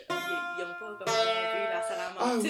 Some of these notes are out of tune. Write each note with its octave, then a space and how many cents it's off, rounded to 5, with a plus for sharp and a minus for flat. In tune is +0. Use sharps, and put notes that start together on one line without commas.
F4 +0
A3 +20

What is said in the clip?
ils, ils ont pas comme rénové la salle à Ah manger.